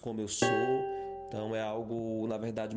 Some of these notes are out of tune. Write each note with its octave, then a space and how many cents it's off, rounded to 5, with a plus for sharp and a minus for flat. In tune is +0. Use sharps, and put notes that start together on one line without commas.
G4 +0 C#5 +0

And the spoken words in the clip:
como eu sou, então é algo, na verdade,